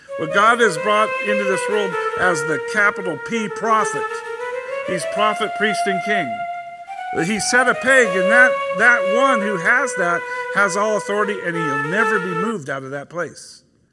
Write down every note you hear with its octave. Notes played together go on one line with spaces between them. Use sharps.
C#5
D#5
A#4
B4
C5
B4
A#4
A4
A#4
A#4
A4
G#4
A4
A4
A#4
A#4
B4
C5
C#5
D5
E5
F5
G5
F#5
G5
F#5
F5
D#5
D#5
C#5
C#5
B4
A#4
A4
A#4
A4
A#4
A4